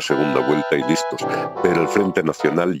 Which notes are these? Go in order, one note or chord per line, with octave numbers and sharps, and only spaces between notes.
B4 E5 G5 A5 F6 F#6
B4 E5 G#5
A2 C3 D#3 E3 D4 G4
G3 F4 F#4 A4 B4
A4 B4 D#5 F5 F#5 A#5